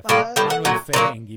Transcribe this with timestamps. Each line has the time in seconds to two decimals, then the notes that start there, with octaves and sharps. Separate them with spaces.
0.09 A2 G3 A#3
0.36 A2 G3 G5
0.50 F#5
0.65 A#2 F#3 F#5
0.93 A#2 F#3 A#3 D5